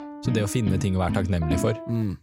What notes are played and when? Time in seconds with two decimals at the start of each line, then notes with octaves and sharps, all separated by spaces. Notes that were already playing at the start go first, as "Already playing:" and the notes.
Already playing: D4
0.25 A#2 F#3 A#3 D#4
0.66 C#2 C#3 F3 A#3
1.08 G#2 F3 A3 C4
1.42 F4
1.50 B2 G#3 C#4 E4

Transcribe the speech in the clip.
Så det å finne ting å være takknemlig for, Mm.